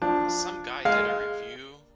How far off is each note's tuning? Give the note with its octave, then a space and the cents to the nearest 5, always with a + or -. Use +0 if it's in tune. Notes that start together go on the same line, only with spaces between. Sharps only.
F3 +0 D4 +0
G#3 +0 F5 +0